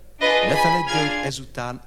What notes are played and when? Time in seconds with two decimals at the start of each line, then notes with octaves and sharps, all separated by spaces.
0.21 D4 F4 G#4 B4 D#5
0.54 G#5 B5
0.87 D4 F4 G#4 F6 G#6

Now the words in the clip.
Ne feledje, hogy ezután